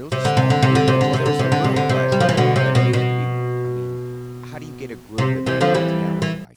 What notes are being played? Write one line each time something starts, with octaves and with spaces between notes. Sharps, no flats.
C3
D3
C3
D3
C3
D3
C3
D3
C3
D3
C3
D3
C3
D3
C3
G3
F3
E3
B2 D3
C3
B2
B2
C3
C3 E3
D3 F3
E3 G3
E3